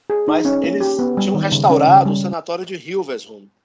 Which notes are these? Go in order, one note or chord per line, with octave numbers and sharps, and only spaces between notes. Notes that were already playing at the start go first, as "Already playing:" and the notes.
G#4
D#4
C#4
A#3
G4
B3
G3
D#3
C#3
C#4
C#3
G3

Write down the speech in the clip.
Mas eles tinham restaurado o sanatório de Hilversum,